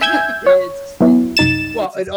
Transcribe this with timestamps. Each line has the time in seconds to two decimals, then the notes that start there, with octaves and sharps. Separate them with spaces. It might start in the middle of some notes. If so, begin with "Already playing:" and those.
0.01 E5 G#5 E6 G6 G#6
0.47 C#5
1.01 F#3 B3 E4
1.37 C2 F#2 D#4 A6 E7